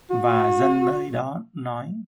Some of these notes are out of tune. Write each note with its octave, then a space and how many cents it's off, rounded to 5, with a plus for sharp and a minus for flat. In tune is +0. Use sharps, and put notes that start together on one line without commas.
F#4 -35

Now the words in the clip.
Và dân nơi đó nói,